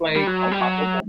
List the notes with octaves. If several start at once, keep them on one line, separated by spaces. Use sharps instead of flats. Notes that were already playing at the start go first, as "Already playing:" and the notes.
G3
F#3
G3
F#3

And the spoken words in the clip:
like, Don't pop up on